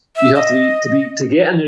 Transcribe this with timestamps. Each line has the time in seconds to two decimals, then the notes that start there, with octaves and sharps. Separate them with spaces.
0.16 E5
0.35 D#5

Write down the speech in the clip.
you have to be to be to get in there.